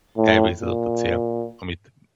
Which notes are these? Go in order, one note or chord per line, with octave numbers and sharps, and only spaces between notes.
A2
A#2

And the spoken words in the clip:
elvégzed ott a cél, amit